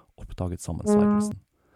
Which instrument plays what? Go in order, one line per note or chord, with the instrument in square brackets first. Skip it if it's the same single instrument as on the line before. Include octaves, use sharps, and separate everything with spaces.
[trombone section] G#3